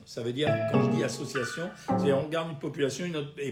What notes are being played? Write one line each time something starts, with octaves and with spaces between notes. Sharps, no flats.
A2 D3 E5 G#6 D7 E7
C3 G3 A#3 G#4 C#6 E7
D6 F6 F#6 A6
A2 F#3 C4 G4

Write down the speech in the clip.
Ça veut dire, quand je dis association, c'est on regarde une population une autre, et